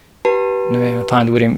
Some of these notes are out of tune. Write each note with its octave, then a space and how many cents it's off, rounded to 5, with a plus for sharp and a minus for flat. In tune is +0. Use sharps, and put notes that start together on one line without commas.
G4 -30 B4 -20 A5 +20